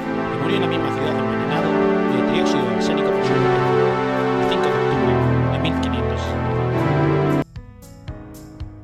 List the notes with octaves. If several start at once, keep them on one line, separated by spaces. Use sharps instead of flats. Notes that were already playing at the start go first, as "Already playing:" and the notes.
Already playing: A2 E3 A3 C4 G4
F#3 A3 D4 G4
C3 G3 C4 F#4 A4
E2 B2 A3 C4
F#2 D3 G3 C4 E4